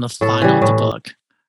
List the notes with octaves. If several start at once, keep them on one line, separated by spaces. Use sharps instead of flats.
A2 A4
E3 G3
A2